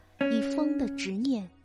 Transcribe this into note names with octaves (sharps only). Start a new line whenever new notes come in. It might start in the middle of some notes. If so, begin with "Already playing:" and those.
C#4